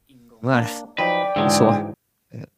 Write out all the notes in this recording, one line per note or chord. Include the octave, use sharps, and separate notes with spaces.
A#3 D4
F3 F#3 D#4 B4 D5 G5
G#2 D3 E3 F#3 G#3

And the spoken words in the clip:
ingångar. Så. Eh,